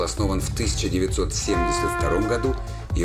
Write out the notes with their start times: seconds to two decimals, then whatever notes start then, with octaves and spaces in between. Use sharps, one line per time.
0.23 C#2 G2
1.48 F4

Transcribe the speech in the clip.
основан в 1972 году и